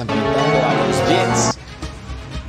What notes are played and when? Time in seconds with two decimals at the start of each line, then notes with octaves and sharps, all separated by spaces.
0.08 C#3 A3 C#4
0.38 D#3 A3 C#4 F#5
0.69 C#3 F#3 C4
0.99 A#2 F#3 A#3 F5
1.10 F#5
1.20 F5
1.29 A#2 A3 C#4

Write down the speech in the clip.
enfrentando a los Jets.